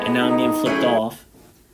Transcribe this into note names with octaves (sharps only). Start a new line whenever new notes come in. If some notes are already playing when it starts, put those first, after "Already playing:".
Already playing: A2 G#3 B3
D#4
F#3 A3 C#4 E4 G#4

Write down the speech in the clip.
And now I'm getting flipped off.